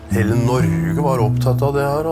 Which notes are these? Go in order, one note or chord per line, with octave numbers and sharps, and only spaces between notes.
G2
C3
E3
B2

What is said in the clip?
Hele Norge var opptatt av det her.